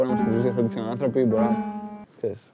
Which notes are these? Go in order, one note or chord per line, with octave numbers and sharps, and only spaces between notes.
G#3
G3
A3
G#3